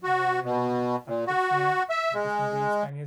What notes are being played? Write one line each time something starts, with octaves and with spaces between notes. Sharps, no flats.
F#4
B2
A#2
F#4
E5
G#3